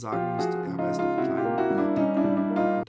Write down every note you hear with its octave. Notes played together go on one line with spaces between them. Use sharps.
F3 F4 G4
F3 F#4 G#4
C#3
D#4 F4
G#3
D#4 F4
C3 E4 F#4
F4 G4
A#3
E4 F#4
G3
D4 E4
G3 C#4 D#4
D4 E4
G3
D4 E4
A#3
D#4 F4